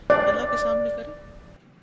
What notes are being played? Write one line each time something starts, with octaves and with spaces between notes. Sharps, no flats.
D5